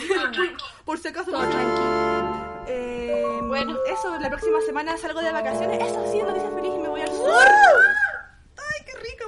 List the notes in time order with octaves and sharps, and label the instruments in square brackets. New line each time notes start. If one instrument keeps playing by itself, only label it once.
[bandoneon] D2 G3 F4 A4 C6 F6
[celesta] D5
C#6
E6
C5
A5
G#6
A4
[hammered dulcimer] A3 E5 B5
[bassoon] A#2 [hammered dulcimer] G#3
[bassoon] A#2
[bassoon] D3 [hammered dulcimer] F#4
[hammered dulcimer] A#3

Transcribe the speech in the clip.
por si acaso, Todo tranqui. Eh, Bueno. eso, la próxima semana salgo de vacaciones. Eso sí, noticias feliz y me voy al sur. ¡Ay, qué rico!